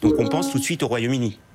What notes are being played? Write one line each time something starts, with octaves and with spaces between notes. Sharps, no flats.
D#4
A#4
C#4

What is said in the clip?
Donc on pense tout de suite au Royaume-Uni.